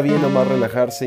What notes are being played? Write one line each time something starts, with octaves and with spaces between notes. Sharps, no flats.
G#3
E3
G3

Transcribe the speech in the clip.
bien nomás relajarse